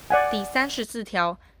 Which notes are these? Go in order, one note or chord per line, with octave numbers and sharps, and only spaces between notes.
D5 F#5 G#5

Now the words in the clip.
第三十四条，